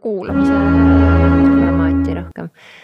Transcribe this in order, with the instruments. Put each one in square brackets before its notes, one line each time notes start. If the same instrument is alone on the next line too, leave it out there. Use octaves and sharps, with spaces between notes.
[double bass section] E2 C#4